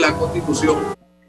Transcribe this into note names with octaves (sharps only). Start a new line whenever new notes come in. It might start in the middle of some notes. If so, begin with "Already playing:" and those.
Already playing: B4
G2 E3
G1
G2 E3
G#2 A#4
G#4
E3 G3 G4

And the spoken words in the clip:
la constitución,